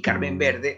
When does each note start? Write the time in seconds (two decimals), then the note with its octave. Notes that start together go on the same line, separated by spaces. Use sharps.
0.07 F#2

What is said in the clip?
Carmen Verde